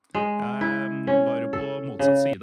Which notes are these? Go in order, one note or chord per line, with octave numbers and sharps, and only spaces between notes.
G#3
E4
C#4
A4
C#3